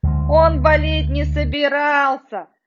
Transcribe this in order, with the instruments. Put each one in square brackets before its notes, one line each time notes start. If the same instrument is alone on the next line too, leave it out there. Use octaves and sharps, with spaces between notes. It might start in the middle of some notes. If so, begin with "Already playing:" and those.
[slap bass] D2 G#3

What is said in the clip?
Он болеть не собирался,